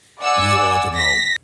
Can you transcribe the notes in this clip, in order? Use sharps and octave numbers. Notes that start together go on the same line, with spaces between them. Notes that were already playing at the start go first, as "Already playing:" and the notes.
D5 F#5 G#5 E6
A#6 B6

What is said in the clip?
You ought to know.